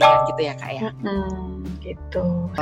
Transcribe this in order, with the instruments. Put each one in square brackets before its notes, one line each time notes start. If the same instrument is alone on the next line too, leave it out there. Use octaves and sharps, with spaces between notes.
[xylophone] D5 D#5 G5 A5 D6 E6